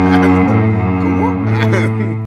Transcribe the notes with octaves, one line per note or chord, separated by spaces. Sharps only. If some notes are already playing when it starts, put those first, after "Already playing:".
Already playing: F#2
A2
F#2
A2